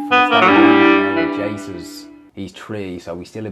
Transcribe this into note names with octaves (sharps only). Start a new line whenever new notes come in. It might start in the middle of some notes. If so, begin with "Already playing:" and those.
Already playing: D4
B3
A#3
F#3
G3 D4
E4
D4
E3